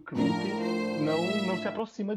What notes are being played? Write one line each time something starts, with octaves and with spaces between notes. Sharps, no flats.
A2 F3 A#3 D4 A#4
C5
E5